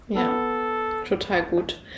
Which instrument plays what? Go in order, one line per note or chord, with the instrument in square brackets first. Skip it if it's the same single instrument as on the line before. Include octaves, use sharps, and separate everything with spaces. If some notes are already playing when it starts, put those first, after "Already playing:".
[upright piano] B3 [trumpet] A4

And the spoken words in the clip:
Ja, total gut.